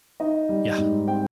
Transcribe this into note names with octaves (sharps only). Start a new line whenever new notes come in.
D#4 D#5
G3
G#2
C4 G5